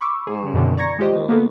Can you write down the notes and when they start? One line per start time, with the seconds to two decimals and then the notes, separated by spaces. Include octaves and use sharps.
0.01 B5 C#6 D6 E6
0.27 G#4
0.54 F#2 B2 D3 D#3
0.77 D5 A#5 C#6 G#6 A#6 C#7
0.99 G#3 F4 G4 C5 D#5
1.29 A#3 B3 A4